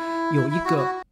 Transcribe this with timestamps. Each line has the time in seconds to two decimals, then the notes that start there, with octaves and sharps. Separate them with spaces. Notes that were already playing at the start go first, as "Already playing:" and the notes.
Already playing: E4
0.36 E4
0.51 E4
0.65 F#4
0.78 F#4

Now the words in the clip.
有一个。